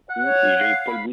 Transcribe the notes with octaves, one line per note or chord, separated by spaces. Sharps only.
F#5
C#5
F5
B5